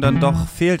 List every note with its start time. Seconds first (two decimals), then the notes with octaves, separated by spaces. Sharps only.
0.04 B2
0.10 A#3
0.15 E3